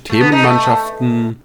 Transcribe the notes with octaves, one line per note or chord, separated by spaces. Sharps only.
A3
B3
D#4
A3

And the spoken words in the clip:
Themenmannschaften